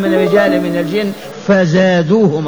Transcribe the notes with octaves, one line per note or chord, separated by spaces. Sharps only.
E4
G#4
D5
E5
D4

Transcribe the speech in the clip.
من الرجال من الجن فزادوهم